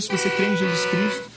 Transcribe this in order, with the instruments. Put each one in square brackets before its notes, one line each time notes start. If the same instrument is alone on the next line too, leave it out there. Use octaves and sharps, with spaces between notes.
[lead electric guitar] F#4 G4 [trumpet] B4
[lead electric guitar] F#3 C#4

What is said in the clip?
se você crê em Jesus Cristo.